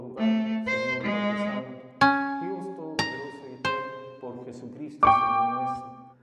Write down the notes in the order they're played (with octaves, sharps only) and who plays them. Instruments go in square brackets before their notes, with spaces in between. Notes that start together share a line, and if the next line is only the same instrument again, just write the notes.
[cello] A3
C5
G#3
[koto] C#4
A#5
C5
[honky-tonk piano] G5 C#6 D6